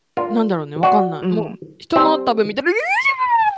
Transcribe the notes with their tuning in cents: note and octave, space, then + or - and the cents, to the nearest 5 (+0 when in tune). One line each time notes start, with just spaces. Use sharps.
D4 -5 F4 +0 A#4 +0
F#4 +0 D5 -20
G3 +0 C4 +0 A5 +35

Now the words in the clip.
なんだろうね、わかんない。うんもう人の多分見たら、